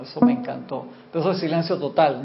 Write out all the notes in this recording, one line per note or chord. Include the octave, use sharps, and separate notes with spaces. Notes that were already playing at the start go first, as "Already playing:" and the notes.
B3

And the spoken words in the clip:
Eso me encantó. Eso es silencio total.